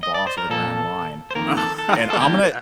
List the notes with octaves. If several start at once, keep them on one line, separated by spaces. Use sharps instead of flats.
D#5
D5
C5
A#4
A#2 F3 A#3 A4
C5
F2 C3 D#3 A#3 A#4
A4
A4
D#4
F4
A4
D#3 G3 A#3 G4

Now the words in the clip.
boss of the Grand Line. And I'm gonna Yeah.